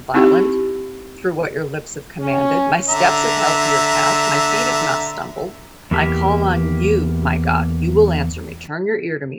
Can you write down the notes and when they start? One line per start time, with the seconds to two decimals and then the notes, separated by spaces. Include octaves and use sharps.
0.14 C4 D#4 E4 G4
2.20 C#4
2.89 D3 E5 A#5
5.91 E2 A#3 G4